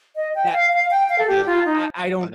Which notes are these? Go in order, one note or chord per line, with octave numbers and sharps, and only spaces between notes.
D#5
G5
F5
F5
G5
F5
A4
G4
F4
D#4